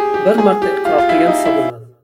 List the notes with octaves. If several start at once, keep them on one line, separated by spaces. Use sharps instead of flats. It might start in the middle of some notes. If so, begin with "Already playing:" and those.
Already playing: G4 G#4
G4
G#4
G4
F4
F4
E4
D#4
E4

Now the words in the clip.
بر مرتا إقرار قيان صبرنا